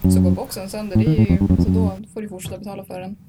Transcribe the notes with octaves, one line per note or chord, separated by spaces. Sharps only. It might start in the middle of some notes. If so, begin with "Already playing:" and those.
F#2
A2
D#3
A2
F2
G2
F#2
F2
F#2